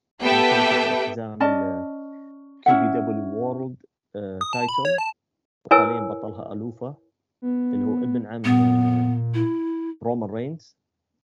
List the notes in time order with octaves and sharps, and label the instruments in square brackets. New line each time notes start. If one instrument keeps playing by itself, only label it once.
[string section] B3 G4 A4 B4 E5 G5
[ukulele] C#4 D5 D#5 A5
C#4 E4 E5 F#5
[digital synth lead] D#6
A5
B5
C#5
A5
[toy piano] E4 A#4 B4 C#5 G#5 E6
[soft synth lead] B3
[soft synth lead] A#2 [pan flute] B3
[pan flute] E4